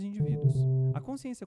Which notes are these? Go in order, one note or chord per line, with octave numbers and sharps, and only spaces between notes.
D3
D3
C3
C3